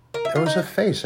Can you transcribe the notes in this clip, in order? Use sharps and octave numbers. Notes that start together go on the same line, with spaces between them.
A#4
E5
F4
D#4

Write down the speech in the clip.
there was a face.